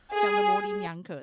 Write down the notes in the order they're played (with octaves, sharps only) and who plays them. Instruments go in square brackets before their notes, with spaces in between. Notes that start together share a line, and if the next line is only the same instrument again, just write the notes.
[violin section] G#4